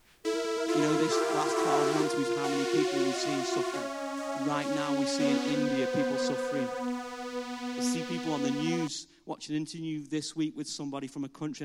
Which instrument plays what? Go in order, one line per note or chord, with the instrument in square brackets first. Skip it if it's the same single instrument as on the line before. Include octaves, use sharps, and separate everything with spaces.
[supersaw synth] E4 [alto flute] A4
[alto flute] A#4
A4
A#4
[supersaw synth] F4 [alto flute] A4
[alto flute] A#4
A4
A#4
[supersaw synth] G4 [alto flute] A4
[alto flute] A#4
A4
A#4
[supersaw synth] F#4 [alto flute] A4
[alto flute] A4
[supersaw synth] F4 [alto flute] A#4
[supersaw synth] F#4
[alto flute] C#5
D#5
[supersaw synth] F#4
[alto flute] E5
[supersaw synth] C#4 [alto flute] D#5
[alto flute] E5
D#5
[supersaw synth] C#4 [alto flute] D#5
[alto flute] E5
D#5
[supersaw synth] C#4 [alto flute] C#5
[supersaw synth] B3
[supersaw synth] B3 [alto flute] C5